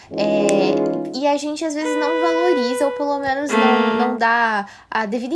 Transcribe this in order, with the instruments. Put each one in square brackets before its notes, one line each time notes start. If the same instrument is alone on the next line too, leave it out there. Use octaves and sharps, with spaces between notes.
[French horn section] E3 G#3 C#4 D#4 F4 G#4
[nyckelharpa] B4
A3 A#3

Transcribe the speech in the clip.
é, e a gente às vezes não valoriza, ou pelo menos não, não dá a devida